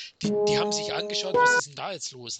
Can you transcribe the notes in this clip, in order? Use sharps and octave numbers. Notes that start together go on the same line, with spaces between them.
G#3
B4